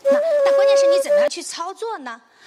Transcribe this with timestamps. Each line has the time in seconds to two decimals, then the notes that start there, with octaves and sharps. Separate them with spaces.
0.05 C#5
0.14 D5
0.23 E5
0.31 D5
0.39 C#5
1.08 D5